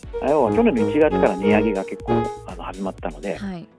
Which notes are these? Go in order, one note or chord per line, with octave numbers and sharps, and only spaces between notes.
A#4
G#2 G#4
G#2 A#4
F#2 G#4
G#2 A#4
A#2 G#4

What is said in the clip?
あ要は去年の1月から値上げが結構あの始まったので、はい。